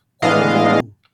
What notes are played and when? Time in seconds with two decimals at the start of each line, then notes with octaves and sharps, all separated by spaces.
0.22 A2 E3 G#3 B3 D4 D#5 F5
0.65 A2 E3 G#3